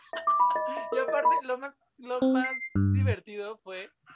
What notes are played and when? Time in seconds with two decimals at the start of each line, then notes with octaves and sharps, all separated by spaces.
0.13 E5
0.27 D6
0.40 B5
0.56 D#5
0.77 E5
0.92 A#4
1.08 D#5
1.25 B5
2.22 C4
2.44 C7
2.75 G2